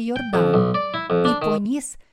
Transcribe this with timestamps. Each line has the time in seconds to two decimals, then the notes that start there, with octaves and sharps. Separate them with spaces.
0.16 G5
0.34 F2
0.54 B1
0.74 D5
0.94 E4
1.10 F2
1.25 D4
1.42 D#3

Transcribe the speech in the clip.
Йордан, і поніс